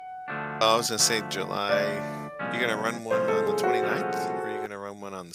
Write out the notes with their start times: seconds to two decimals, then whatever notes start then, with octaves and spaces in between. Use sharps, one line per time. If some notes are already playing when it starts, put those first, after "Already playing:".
Already playing: F#5
0.28 D2 D3 F3 A3 D4
0.98 D2 D3 F3 A3 D4
1.69 D2 D3 F3 A3 D4 D5
2.39 C2 A#2 F3 G#3 C#4
3.11 C2 A#2 F3 G#3 C#4 C5
3.28 A4
3.46 G#4
3.63 F#4
3.81 C2 A#2 F3 G#3 C#4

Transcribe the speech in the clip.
I was gonna say July. You gonna run one on the 29th, or are you gonna run one on the